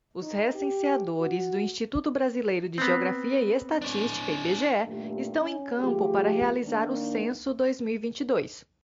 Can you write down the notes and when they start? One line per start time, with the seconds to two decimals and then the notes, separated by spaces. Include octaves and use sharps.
0.22 D#4
0.55 G4
1.20 F#4
2.78 B3 C4
3.82 D4 C#5
4.85 G2 A#2 D#3 G3 A3 A#3
5.40 C#4
5.79 D3 F3 A3 F4 G4 G#4
6.63 D#3 A#3 D4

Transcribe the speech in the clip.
os recenseadores do Instituto Brasileiro de Geografia e Estatística, IBGE, estão em campo para realizar o censo 2022.